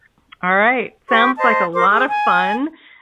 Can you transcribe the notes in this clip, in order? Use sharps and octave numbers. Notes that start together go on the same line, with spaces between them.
G4 C5 C#6
C5 D#5 A5
A#4 C5 D6
G#4
G#5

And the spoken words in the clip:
All right. Sounds like a lot of fun.